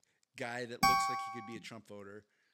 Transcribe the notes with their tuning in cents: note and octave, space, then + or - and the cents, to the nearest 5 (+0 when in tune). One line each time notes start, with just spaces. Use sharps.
G5 +0 C#6 +20